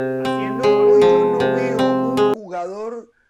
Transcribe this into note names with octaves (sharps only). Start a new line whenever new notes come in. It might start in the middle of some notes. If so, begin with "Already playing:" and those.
Already playing: C3
C4
G#3
F3
C3
C4
G#3